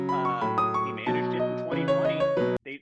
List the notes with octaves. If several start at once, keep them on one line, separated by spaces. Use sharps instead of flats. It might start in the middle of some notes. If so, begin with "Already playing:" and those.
Already playing: C#3 F#3
B5
C#6
A2 F#3 B5
D#6
C#6
B2 F#3 A5
D#5
C#3 E3 B4
C#5
D#5
C#5
B2 F#3 B4